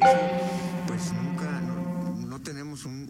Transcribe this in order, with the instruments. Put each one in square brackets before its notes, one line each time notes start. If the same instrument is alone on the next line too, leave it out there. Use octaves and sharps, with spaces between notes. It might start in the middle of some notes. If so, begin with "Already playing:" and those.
[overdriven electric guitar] F3 F#3 [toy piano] C5 G5